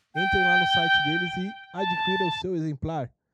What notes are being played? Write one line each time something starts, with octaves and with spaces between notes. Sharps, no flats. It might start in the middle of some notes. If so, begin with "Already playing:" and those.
G5
A5